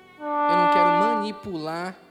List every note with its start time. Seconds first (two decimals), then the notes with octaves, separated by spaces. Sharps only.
0.20 D4